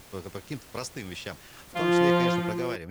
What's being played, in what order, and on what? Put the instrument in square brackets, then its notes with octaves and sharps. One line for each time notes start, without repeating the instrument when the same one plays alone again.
[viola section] F3 [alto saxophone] F4